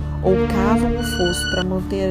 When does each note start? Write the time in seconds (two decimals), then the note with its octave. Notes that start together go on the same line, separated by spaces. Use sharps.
0.22 A#3
0.95 F#6